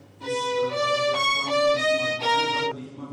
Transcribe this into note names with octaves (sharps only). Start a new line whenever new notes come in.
B4
D5
C#6
D5
D#5
A#4